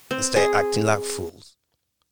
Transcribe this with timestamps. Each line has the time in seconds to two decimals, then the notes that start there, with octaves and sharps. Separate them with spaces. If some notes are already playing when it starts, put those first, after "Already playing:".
0.11 C4
0.36 G#4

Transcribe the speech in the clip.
and started acting like fools.